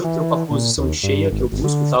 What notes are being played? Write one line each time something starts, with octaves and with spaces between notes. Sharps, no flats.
E3
A#2
D#2
G2
G#1
G#1
D3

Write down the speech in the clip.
entrou com a posição cheia que eu busco, tá?